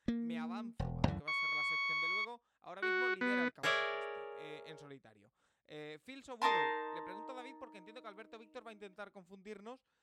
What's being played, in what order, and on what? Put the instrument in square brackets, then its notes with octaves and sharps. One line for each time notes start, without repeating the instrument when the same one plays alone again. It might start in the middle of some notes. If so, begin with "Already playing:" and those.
[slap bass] A#3
E1
C#2 F#2 D3 E3
[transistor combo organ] C#6
F#4
B3
[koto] G#4 A#4 C#5 D5 E5
[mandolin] D#4 A#4 A5 C6